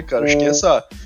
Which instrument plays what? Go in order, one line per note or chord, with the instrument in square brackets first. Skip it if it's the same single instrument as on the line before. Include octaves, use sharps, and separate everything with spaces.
[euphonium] D3